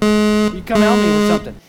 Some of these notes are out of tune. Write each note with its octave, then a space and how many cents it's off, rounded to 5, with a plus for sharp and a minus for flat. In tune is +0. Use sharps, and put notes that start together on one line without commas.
G#3 +30
G#3 +5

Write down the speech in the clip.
You come help me with something.